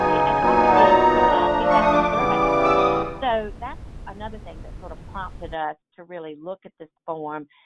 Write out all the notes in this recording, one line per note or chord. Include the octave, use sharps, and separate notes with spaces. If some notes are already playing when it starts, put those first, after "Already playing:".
Already playing: C#3 F#3 B3 D#4 G#5
A#2 F#3 B3 D#4
A5
A#5
F3 A3 D4
C#6
D#6
D6
D6
C#3 E3 G3 B3
E6
D#6